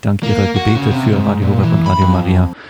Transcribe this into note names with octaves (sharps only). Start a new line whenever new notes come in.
A#3
F#4
C#3
C3
G#2
A#2
E3
B5
F2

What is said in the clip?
dank ihrer Gebete für Radio Horeb und Radio Maria,